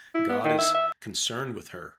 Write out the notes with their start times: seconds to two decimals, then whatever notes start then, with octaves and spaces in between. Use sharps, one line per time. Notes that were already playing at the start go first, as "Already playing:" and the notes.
0.15 E4
0.29 B3
0.44 D#3
0.58 E5
0.74 E5